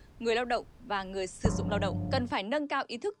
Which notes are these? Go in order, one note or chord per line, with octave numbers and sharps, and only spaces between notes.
F#1 G2 F3 F#3